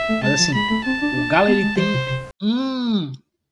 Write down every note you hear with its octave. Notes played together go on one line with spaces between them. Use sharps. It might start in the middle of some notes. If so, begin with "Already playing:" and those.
Already playing: E5
A3
G#3 A5
F3
G#3 B5
A3
C4 A5
D4
D4
B3
G#3
E3 C5
C3
C3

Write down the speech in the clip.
mas assim, o Galo ele tem um,